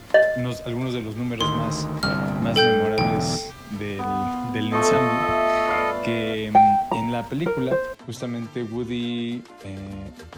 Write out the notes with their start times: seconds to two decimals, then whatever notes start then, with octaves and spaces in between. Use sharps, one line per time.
0.14 D#5
1.41 D2 D#3 C6
2.03 G1 C2 F6
2.56 G2 A4 G5 G6
2.98 B1 E2 D3 G5
3.99 B3
4.72 F3 A3 A4 D#5 C#6
5.22 E5
5.68 B4 D5 F5
6.55 G5
6.91 A#5
7.46 A#4
7.71 C5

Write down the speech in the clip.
unos- algunos de los números más, más memorables del, del ensamble. Que mm, en la película, justamente Woody eh,